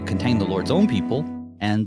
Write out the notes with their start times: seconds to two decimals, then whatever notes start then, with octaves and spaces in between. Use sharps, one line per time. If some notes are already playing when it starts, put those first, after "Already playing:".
Already playing: F#2 E3 G#3
0.18 D4
0.63 B3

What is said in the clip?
contained the Lord's own people, and